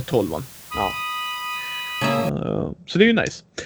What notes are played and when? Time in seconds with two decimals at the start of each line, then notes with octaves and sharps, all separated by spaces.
0.71 B5 D#6
2.01 C#3 A#3 E5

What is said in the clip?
D12. Ja. Uh, så det är ju nice.